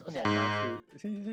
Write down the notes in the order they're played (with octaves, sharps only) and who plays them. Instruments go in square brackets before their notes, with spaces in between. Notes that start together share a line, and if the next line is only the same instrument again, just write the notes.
[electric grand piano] G#2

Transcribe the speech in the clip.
Es o sea, más, sí, sí, sí.